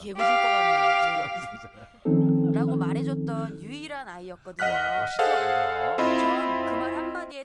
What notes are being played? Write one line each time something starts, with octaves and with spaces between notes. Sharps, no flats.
G4 F5
D#3 F3 C4 C#4 D#4 A4
D#5 F#5 F6 F#6 B6
G#4 A4 C5 F5 F#5
C4 E4 F4 D#5 E5 B5